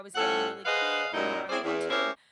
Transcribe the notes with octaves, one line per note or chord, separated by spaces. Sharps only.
A2 F3 C#4 A4 F#5
G#4 B4 C5 D#5 F5 F#5
F#2 A#2 F#3 G3 D#4 E4
C4 C#4 E4 G#4 C5 D5
E2
C#4 E4 G4 A#4 C5